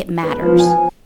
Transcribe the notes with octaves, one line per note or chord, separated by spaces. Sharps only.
B4
F3
G#5